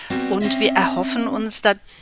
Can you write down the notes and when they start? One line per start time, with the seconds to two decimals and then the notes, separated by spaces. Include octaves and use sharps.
0.10 G3 B3 C4 F#4
0.40 C4 C#4 D#5 E5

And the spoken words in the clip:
Und wir erhoffen uns da,